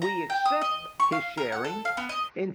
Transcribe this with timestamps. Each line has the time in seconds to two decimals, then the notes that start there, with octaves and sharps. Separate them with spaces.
0.02 A#5
0.30 G5
0.45 D#6
0.61 D#5
1.00 C#6
1.12 F5
1.37 A#4
1.52 F#5
1.65 A4
1.85 F5
1.97 B3
2.09 D#5